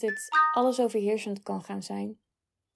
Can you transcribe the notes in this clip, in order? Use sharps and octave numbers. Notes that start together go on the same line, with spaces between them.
A6
A#5 D#6 G6 A#6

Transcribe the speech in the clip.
dit alles overheersend kan gaan zijn.